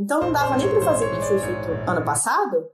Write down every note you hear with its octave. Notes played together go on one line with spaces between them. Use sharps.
A#1 C5
C5
G#2
C#5
E3 C5
C#5
E3
D5
G#2 C#5
A#1
E3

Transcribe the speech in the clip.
Então não dava nem para fazer o que foi feito ano passado,